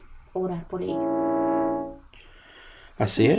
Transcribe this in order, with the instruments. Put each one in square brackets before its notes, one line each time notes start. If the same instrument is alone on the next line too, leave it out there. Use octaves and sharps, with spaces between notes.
[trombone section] A#1 C#4 E4